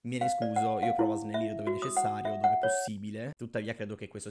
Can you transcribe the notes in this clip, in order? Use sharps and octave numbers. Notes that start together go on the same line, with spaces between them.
F5
D5
F#5
F5
E4
E5
F#4
D#6
F#5
E5
F#5
C#5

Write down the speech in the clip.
Me ne scuso, io provo a snellire dove necessario, dove possibile, tuttavia credo che questo